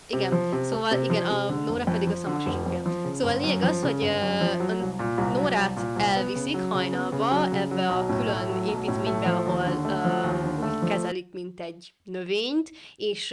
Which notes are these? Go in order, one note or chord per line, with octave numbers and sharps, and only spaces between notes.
C3
F3
C3
A3
C3
F3
C3
D3
F1
F2
F3
D3
F1
F2
F3
C#3
G1
F#2
F3
C#3
G1
F#2
F3
F#3
C2
A#2
C2
F#3
C2
A#2
C2
B3
C#3
F#3
C#3
B3
C#3
F#3
C#3
F#3
B1
A2
A3
F#3
B1
A2
A3
F3
D#2
D3
A3
F3
D#2
D3
A3
F3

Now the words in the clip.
Igen, szóval igen, a Nóra pedig a Szamosi Zsófia. Szóval a lényeg az, hogy a Nórát elviszik hajnalba ebbe a külön építménybe, ahol um, úgy kezelik, mint egy növényt, és